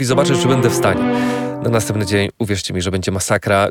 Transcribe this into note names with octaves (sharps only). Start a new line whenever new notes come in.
F3 B3
C3
B3 D4